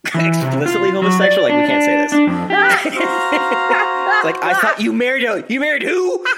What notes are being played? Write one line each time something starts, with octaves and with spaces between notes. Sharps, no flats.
E3
C3
F4
F#3
D5
D4
D4
D4
F2
G4
F#4 C5 F5 A#5